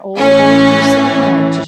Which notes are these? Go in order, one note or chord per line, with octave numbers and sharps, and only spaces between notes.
A2 E3 C#4